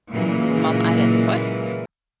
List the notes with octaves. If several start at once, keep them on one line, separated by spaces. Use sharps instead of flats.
A#2 C#3 E3 F#3 G#3 A#3